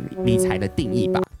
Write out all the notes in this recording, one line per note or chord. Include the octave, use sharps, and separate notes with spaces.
F#3
F#3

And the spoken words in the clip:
理财的定义吧。